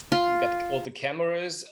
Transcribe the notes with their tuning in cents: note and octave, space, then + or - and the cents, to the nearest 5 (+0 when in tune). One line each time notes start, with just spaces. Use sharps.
F4 +0 C6 +0